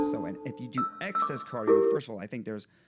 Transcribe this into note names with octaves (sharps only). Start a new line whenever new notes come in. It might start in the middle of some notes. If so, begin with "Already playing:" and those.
Already playing: D4 A4 C5 A5
E6
E6
D6
E4 G4 A#4 D6